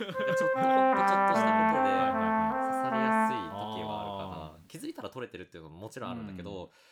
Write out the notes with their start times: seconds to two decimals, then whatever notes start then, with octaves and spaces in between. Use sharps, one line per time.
0.15 C5
0.55 C4
0.94 G3
1.34 A3
1.73 C4
2.13 A3
2.51 C4
2.91 A3